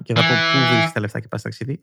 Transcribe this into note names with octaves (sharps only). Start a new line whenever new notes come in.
E3